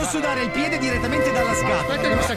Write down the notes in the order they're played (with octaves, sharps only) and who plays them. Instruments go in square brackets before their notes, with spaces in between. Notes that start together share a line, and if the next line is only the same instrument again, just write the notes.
[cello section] C3 F3 B3 E4 C5 E5
D5 F5
C5 E5
C5 E5
A2 E3 A3 D4 C5 E5